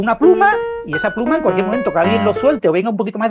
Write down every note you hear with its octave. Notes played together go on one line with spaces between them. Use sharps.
A3
A#4
F#6
D#4
F#3
C#5
G2
A4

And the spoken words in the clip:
una pluma y esa pluma en cualquier momento que alguien lo suelte o venga un poquito más